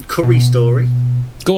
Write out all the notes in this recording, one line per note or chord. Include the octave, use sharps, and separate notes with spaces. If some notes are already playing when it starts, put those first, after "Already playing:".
B2